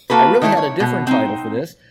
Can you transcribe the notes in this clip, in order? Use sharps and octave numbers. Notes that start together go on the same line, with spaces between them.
A#3 F#4 A4 B4
D#3 A3 E4 C#5
C#5
B2
C4 D#4